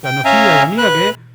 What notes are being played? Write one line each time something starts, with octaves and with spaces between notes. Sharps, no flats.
G5
C#4 E5 F5 G#5 A#5
B4 F#6